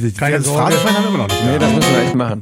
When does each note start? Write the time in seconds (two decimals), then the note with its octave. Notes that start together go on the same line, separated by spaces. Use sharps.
0.70 E3 C5 E5
0.86 G3 A#4 D5
1.29 F4 G#4 D5
1.60 A2 C#3
1.81 F3 B3 C4 G#4 C#5 D#5